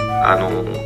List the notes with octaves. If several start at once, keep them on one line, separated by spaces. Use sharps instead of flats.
F#5
E5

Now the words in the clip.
あの